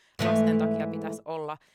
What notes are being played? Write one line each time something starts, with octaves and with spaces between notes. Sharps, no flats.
G#2 E3 A3